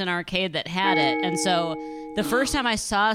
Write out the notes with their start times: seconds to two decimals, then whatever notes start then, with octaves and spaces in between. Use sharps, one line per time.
0.83 D#4 A#4 G#5 G#6 C#7